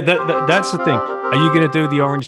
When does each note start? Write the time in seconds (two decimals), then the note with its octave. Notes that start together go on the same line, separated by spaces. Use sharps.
0.14 A#4
0.18 G4 C5
0.33 C4 C5
0.48 C4 D4 D5
0.63 G4 G5
0.78 C4 F4 F5
0.88 F5
0.92 D4 G4 D5
1.08 G4 A#4
1.23 C4 A#4
1.37 G4 C5
1.53 C4
1.68 C4
1.83 G4
1.97 G4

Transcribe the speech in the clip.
that, that that's the thing. Are you going to do the orange